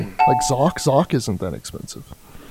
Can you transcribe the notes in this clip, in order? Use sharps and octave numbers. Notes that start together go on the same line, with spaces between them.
F#5 A5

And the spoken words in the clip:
like Zoc, Zoc isn't that expensive.